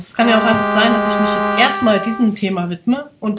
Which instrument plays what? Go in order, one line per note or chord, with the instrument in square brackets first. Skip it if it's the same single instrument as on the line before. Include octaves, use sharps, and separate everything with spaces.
[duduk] G#3 [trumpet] G4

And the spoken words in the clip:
Es kann ja auch einfach sein, dass ich mich jetzt erstmal diesem Thema widme und